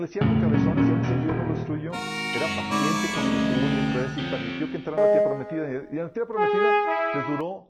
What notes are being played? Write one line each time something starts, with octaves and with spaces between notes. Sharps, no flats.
E2 A2 C#3
D2 A#2 F#3 C#4
D#1 A#2 C#4
E1 B2 E3
D#1
G#1 F#4 A#4
F#1 G#2 F#5 A#5
F1 C2 G#2 D3 E4 D5 C#6
A1 G#3 E4 D#5
A3 G5
F2 G4 C#5
G#3
G#4
E4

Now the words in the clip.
desierto cabezones, y aún así Dios no los destruyó. Era paciente con ellos una y otra vez y permitió que entraran a la tierra prometida. Y en la tierra prometida les duró